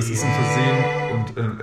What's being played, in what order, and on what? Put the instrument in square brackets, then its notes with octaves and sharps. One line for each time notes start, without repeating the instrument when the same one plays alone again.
[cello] D3 B4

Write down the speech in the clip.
Es ist ein Versehen und äh,